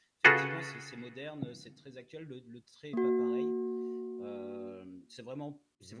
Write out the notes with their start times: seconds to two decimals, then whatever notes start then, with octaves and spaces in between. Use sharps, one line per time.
0.25 C#3 F4 F#4 G#4 A4 B4
2.93 A#3 F#4